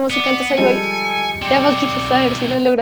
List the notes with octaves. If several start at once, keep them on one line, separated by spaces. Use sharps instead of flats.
B3 D5 C#7
F3 G3 G#3 A4 G#5
B1 C4 D5